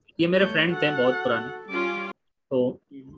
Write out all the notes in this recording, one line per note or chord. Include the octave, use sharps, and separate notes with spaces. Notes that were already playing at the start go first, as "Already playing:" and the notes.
A3 C#5 G6
F#4 A4 F#5
G3 C#4 F4 D6